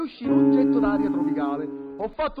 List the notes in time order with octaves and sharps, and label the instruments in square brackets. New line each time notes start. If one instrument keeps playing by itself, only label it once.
[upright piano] C#3 C#4 [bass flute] D4